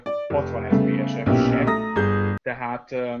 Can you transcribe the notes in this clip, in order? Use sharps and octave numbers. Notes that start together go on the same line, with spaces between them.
D5
F1
C#3 G3 A3 B3
B1 A#2 B3 C#4 E4 G4
A3 A#5 D#6 A#6
G1 G#4 G6